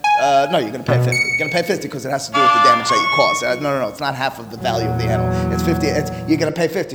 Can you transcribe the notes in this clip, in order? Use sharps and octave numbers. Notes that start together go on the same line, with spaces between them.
G#5
B2
C#7
D4 F5 D6
C#6
E2 A#2 F#3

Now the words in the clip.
Uh, no, you're going to pay 50. You're going to pay 50 because it has to do with the damage that you caused. Uh, no, no, no. It's not half of the value of the animal. It's 50. It's, you're going to pay 50.